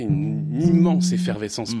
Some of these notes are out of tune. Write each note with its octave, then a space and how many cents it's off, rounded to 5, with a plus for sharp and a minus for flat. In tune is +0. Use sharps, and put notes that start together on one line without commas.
D#3 -25
F3 +45